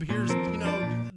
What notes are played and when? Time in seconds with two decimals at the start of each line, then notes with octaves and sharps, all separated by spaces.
0.10 A#2
0.29 F3 C4 A#4
0.47 F2
0.65 F3 D4 A#4 D5
0.83 A#2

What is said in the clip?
Here's, you know,